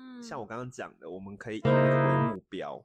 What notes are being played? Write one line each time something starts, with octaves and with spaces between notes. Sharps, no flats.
C#3 A#3 D#4 E4 C5